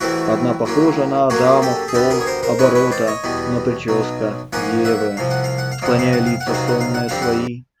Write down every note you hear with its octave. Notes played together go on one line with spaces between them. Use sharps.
A1 A2 E3 A3 C4 E4 F#4
A2 F#3 A#3 C#4
F#2 D3 F#3 A#3 C#4 F#4 G#4
G4 A4
G#4
D2 D3 G3 B3 G4 A4
G#4 A#4
C#5
A#4 C5
A#4 C5
A2 E3 G#3 C#4 B4 C#5
B4 C#5
C5 D5
C#5 D#5
E2 B2 G3 B3
B1 B2 F#3
G#2 F3 A#3 C#4 F#5 G#5
E5 F#5
C2 C3 F3 F5
F#5
F5
F#5
F5
F2 C3 F3 G#3 F#5
F5
F#5
F5
F#5
C#2 C3 D#3 F#3
F5
F#5
F5
F#5
F2 D3 G3 C4 F5
F#5